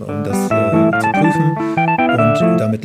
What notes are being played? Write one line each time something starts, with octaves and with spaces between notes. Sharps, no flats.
D3
G3 B3
A2 E5
E3 A3 E4
A2 F5
A5
G3 D4 G5
A5
E3
A3 E4
E3 G5
A5
B3 E4 G5
F5
D3 E5
F3 A3 E4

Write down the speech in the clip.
um das äh, zu prüfen. Und damit